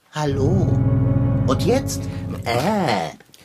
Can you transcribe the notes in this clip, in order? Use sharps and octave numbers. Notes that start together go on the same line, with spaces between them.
G1 F2 A2 C3 C#4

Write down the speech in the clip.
hallo. Und jetzt, äh.